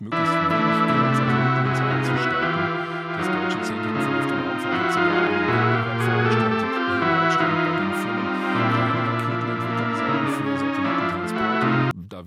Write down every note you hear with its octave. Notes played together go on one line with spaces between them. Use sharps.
E3 D4 E4
A3 D4 E4
C3 D4 E4
C3 E4 F#4
G#3 E4 F#4
D#4 F4
B3
E4 F#4
F#4
E3 F4 G4
E3
F#3 D#4 F4
A3
C#3 D#4 F4
C4
F3 E4 F#4
D#4 F4
G#3 F#4
D#4 F4
A#2 E4 F#4
F4 G4
A#2
F#4 G#4
A3 G4 A4
G4 A4
C4
F4 G4
E3 E4 F#4
E3 D#4 F4
G3
C4
A#2 D4 E4
A#2
F3
A#3
D4
C#3 D#4
D4
D#4
C#4
D#4
F3 D4 E4
A3
E4 F#4
C3 D#4 F4